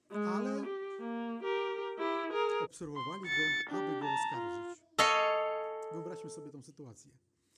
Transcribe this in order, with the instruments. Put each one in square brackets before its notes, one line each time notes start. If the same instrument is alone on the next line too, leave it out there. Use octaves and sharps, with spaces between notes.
[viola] G#3
G4
A#3
G4 A#4
E4 G4
G#4 A#4
[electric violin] C6
A6 C#7
D4 G4
A5 A#5
F4
[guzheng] A4 C#5 D#5 F5 G#5